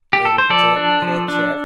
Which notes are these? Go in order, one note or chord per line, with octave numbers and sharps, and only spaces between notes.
G4
A4
C5
F3 A4 D5
D4
F3
D4